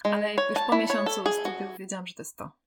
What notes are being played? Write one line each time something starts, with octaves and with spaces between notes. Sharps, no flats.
G#3
C#5
A5
E4
C#5
A4
G#4
F#4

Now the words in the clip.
ale już po miesiącu studiów wiedziałam, że to jest to.